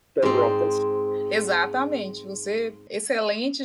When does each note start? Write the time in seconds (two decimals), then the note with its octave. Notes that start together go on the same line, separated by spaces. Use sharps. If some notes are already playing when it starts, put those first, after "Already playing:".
0.22 G#2 C4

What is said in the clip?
perguntas. Exatamente, você excelente